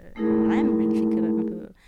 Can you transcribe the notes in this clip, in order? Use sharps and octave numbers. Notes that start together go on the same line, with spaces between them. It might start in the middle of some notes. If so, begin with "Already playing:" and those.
G#3 A3 D#4 E4 G#4 A#4